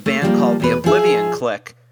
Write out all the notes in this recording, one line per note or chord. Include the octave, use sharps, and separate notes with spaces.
A3
F3 G3 G#3 A#3
E2 B2 B4
F3 F4 G#4 E5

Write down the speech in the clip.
band called The Oblivion Click